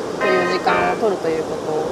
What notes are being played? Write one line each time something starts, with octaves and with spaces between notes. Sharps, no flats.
C4 D#5
C#3 E3 G3 G#3 A#3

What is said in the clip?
という時間を取るというこ